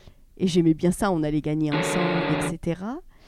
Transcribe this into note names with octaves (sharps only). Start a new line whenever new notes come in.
D3 E3 F#4 A4 A#4 C#5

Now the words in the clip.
et j'aimais bien ça, on allait gagner ensemble, etc.